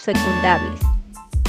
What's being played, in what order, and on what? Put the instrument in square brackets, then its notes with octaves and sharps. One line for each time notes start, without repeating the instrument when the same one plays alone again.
[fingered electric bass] E2 A3 B3 [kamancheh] D4 C#5 [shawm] A5